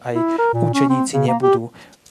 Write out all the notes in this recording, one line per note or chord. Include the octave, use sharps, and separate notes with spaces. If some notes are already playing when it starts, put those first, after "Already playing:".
E4
A#4
A#2
C#4
C4
C#3
A#3
G4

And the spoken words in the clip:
aj učeníci nebudú e,